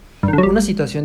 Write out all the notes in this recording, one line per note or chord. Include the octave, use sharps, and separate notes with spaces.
G2
D#3
D3
F#3
G3